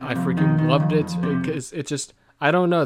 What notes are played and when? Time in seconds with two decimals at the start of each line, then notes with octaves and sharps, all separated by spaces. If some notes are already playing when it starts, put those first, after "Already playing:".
Already playing: C3
0.15 F2
0.37 D#3
0.58 D#3
0.80 F2
1.01 F2
1.23 C3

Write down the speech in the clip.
I freaking loved it. It, it just, I don't know.